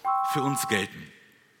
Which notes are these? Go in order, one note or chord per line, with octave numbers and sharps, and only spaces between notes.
G5 C6 C#6 E6